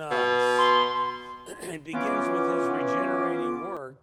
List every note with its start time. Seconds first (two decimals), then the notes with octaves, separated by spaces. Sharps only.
0.11 B2
0.58 C6
1.93 E3 B3 C#4 F4 D6